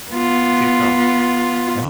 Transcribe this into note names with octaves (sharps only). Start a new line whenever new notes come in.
B3 F4